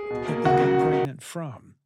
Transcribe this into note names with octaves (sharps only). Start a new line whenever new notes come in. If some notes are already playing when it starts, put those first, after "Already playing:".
Already playing: G#4
B2
A#3
C#3 F#4
F#3
D#3